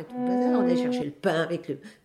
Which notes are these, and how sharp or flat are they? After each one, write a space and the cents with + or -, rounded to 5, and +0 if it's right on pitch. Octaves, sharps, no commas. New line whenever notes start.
B3 +10